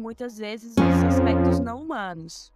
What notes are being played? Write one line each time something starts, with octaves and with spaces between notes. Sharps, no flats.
F2 F3 C#4